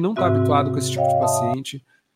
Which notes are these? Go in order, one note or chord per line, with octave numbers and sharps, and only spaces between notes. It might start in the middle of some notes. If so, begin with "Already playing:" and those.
G#2 C3 C4 F#4 E5
C3
C#5 D#5 F5 G5
E5 A5 C6 D#6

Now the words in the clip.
não está habituada com esse tipo de paciente.